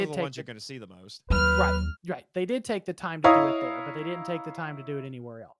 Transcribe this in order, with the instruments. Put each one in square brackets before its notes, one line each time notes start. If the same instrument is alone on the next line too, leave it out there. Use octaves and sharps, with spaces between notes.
[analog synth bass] D#2 [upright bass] F#3 [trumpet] B4 [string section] F6
[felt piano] E4 C#5 D#5 F5 A#5 D#6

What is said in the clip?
did the take ones the, you're going to see the most. right, right. They did take the time to do it there, but they didn't take the time to do it anywhere else.